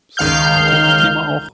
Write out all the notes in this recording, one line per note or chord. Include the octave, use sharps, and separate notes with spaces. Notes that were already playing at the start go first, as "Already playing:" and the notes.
C#2 D#3 F5 F6 G6